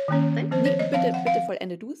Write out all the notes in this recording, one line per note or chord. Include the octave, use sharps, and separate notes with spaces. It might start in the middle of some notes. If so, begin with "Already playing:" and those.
Already playing: C#5
D#3 A#3 C#4
F3 C4 C5
C#5
D#5
F3 C4 F5
F#5
F5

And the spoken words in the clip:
Nein? Nee, bitte, bitte vollende du es.